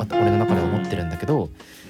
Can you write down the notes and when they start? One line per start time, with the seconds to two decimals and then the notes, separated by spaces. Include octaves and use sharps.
0.12 D2 F4 F5
0.48 C#3 F#3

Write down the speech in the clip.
俺の中では思ってるんだけど